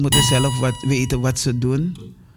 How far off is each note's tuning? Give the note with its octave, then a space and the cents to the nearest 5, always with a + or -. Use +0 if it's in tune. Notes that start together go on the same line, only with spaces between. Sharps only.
B5 -30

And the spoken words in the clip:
moeten zelf wat weten wat ze doen.